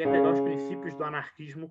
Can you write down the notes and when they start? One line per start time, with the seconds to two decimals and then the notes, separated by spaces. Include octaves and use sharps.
0.05 C#3